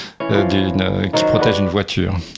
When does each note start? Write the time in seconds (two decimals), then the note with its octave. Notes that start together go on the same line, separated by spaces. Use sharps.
0.20 E3 C#4
0.34 E3 F3
1.13 D#3 F#3 F#4 C5
1.38 D4 F#4 G4 B4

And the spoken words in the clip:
euh, qui protège une voiture.